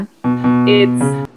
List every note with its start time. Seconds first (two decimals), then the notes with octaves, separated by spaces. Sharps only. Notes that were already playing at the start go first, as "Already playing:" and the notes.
0.24 B2
0.44 B2
1.01 C#3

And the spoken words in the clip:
Uh, it's